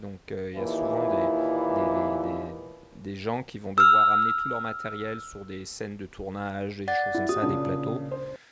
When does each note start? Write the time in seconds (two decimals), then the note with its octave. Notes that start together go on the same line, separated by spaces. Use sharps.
0.53 D#2 A#2 E3 E4
3.78 E6 F6
6.88 D5 F#5 A6
7.14 E4
7.29 F#4 D#6
7.42 A#2 C#3 D4
8.11 C5